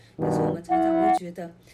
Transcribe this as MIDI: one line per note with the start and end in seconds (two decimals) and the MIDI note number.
0.18 0.50 43
0.18 0.50 47
0.18 0.50 51
0.70 1.15 64
0.70 1.15 78